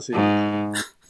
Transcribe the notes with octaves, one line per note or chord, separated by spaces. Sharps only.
G#2